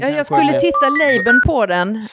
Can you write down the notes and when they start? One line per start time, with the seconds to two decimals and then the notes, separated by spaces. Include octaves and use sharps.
0.33 G#5
0.53 C#5
0.74 D6
0.95 B6
1.09 A#6
1.29 F#6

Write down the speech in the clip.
Ja, jag skulle mer. titta labeln på den.